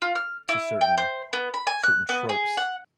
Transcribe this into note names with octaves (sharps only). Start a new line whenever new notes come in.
F4
F6
E4
G5
C5
B3
B5
G#5
F#6
B3
G#4
F#5